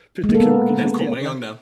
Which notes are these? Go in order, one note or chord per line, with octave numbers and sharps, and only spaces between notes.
G#3
A#3
A4
B3